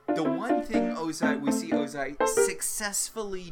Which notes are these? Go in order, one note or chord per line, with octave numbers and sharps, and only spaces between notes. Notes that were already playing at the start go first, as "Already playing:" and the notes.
D4 F4
C4 E4
D4 F4
A#3 D4
A3 C4
A3 C4
A#3 D4
A4 C5
G4 A#4